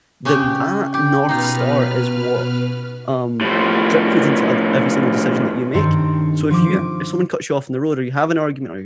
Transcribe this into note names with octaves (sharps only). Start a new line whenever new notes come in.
C#3 C#4 G4
G4
B2 D#4 F4 B4 F6
A2 F3
G2 D#3 C4 A4 C#7
F3 D6